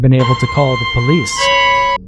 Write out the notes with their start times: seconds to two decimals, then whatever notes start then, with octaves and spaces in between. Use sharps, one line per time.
0.19 C6
1.37 C#5 B5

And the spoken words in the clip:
been able to call the police.